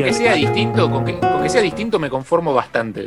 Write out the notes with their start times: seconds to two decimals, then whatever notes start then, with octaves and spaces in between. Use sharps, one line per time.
0.09 A#3 G#4
0.25 A#3 F#4
0.42 A#2 G#4
0.57 A#2
0.74 A#2
0.90 D#2
1.06 F3
1.22 F3 F#4
1.39 D#2
1.55 D#2
1.71 D#2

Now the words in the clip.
Con que sea distinto, con que, con que sea distinto me conformo bastante.